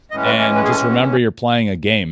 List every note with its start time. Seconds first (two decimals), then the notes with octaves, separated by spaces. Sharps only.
0.11 A2 E3 G#3 C#4 D#5
0.26 B4
0.41 C#5
0.55 B4
0.64 G#4
0.70 A4
0.90 F#4